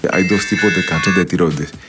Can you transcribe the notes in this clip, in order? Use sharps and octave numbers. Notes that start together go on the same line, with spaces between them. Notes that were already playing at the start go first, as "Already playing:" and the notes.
A#6 C7 E7
G6 A6 C#7
F#6 G#6 A6 C#7 E7
E7
C#6 C7
D6 G#6 E7